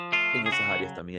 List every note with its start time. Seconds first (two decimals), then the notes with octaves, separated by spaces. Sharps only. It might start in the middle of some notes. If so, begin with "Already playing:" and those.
Already playing: F3
0.12 A3 F4
0.33 C#3
0.46 G#4
0.51 C#3 F#4
0.71 F#3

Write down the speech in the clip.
en esas áreas también